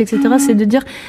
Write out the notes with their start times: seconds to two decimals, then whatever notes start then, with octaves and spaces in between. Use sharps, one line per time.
0.13 C#4